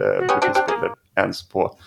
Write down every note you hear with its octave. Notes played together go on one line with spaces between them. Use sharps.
F#4
B3 C#4 G4
C4 D4 F#4
C4 D4 G4
A#3 G#4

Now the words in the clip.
reprisbilder ens på